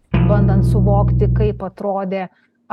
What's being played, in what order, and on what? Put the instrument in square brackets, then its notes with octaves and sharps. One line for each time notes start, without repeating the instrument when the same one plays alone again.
[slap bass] B1 E3 F3